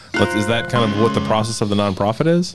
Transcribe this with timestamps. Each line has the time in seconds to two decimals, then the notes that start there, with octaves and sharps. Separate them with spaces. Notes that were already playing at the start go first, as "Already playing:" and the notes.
0.14 F4 A#4 C5 F#6 C7
0.76 G#3 C#4 C6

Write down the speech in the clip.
Let's, is that kind of what the process of the nonprofit is?